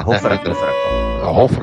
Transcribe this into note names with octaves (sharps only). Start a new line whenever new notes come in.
D4
B4 C#5
A1